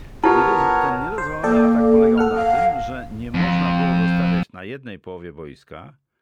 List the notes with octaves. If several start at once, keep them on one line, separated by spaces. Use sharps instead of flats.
B3 E4 F4 G4 A#4 C#5 A5
C5
A#3 A4 D5 G5
A4 F#5 F6
F5
F2